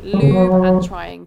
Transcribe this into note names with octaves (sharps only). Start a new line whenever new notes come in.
G3
C#3
F#3